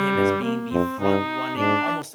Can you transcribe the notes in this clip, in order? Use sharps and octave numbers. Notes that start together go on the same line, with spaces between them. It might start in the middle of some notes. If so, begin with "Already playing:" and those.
Already playing: G3
G2
A#3
F2 C4
G2 D#4
G#2 D4